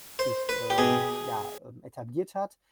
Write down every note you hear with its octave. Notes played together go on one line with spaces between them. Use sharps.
C5
B4
G4
B2 G#4